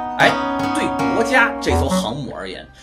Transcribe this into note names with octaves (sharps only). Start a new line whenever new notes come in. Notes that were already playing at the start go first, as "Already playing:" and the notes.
Already playing: B3 D#4
C#4
B3 D#4
B3 C#4 D#4
A#3 C#4
E2
F#3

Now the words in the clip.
哎。对国家这艘航母而言，